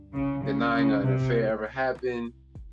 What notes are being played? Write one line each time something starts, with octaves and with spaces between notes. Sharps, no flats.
C#3
C#3
C#3
C3